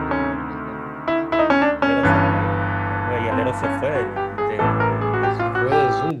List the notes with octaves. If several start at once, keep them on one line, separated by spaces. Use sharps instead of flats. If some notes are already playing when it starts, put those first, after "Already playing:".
Already playing: D2 C3 D#3
C#4
E4
E4
D#4
C#4
D4
C#4
G1 G2 E3
C4
C#4
F#4
G4
G#4
A1 A2 E3 A4
A#4
G#4
F#4
G4
F4
F#4
G4